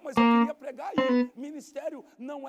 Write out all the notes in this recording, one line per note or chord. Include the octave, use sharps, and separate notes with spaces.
A#3
C4
B3